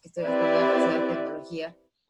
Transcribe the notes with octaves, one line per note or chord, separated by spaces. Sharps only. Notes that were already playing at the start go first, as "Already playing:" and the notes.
C4 E4 G4 B4 D5